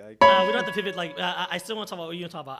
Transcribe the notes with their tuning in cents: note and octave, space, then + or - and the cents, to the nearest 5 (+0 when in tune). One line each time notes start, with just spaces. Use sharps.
C#5 +10 B5 +0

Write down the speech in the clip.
Like Uh, we don't have to pivot. Like uh, I I still want to talk about what you want to talk about.